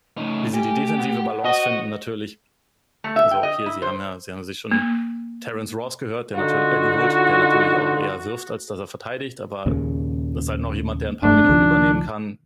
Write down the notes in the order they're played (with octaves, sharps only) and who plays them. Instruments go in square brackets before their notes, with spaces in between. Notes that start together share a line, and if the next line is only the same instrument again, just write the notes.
[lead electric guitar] C#3 D#4 [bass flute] A3
[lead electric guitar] G4 [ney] G#5
[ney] F#5
[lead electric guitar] F#4 [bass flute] C5 [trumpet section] D#5
[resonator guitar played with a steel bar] A3
E5
G5
D#5
E4
C5
[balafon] A#3
[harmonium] D3 D#4 F4 [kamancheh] F#4
[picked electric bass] D#2 A#2 C#3
[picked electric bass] F1 G2 A3 [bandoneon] D4
[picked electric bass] C#2 D#3 F3